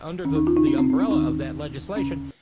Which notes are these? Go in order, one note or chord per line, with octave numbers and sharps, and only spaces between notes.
D#2 D#3 C#4
D#4
F4
D#4
C#4
C4
C4
C#4
D#2 D#3 D#4
D#2 C#3 C#4